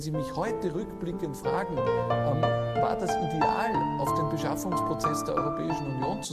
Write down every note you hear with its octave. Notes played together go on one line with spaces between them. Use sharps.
C3 C5
E3 A4
G3
G3
F3 A#4
A#2 C5
A#4
C5
A#2 D5
A#3 D5
A3 F5
A3 G5
A3 A5
D3 A#5
A2 C6
D4
A2 C6
D4 D6
E4 D6
D3 A5
C4 A5